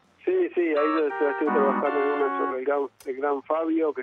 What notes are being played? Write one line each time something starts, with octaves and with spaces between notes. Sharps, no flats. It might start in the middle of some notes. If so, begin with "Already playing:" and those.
C#5 A#5 D6 E6
G4 A#4 G5
G3 G#3 B3 D4 D#4 F#4
D4 F#4 F5 A5 C6
C#4 F#4